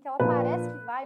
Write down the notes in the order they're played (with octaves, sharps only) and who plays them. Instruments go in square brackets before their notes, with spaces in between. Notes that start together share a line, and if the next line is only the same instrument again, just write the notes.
[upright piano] A#2 F3 A#3 D4 B4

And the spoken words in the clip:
que ela parece que vai,